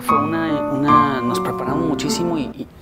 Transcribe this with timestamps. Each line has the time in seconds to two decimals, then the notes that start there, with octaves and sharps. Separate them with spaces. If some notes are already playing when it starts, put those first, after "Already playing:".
Already playing: B3
0.09 A2 C#6 D#6
0.49 D4
0.88 A#2 C6 D6
1.28 F#3
1.68 C2
2.07 A3